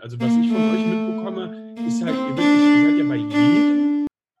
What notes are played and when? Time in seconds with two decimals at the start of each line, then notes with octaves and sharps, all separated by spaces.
0.20 A#3
0.51 A3
1.77 A#3
2.07 C4
2.38 D4
3.32 D4